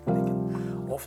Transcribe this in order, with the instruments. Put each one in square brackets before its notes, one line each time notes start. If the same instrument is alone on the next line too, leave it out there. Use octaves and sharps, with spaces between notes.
[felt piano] C3 F3 G3 A#4 F5